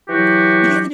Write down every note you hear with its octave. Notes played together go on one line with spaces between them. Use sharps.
E3 F#3 F#4 G4